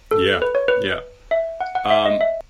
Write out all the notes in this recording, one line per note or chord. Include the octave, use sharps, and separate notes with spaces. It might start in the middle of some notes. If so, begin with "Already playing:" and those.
A4
B4
C#5
B4
E5
F#5
F#5
E5
D#5
E5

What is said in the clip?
Yeah, yeah. Um,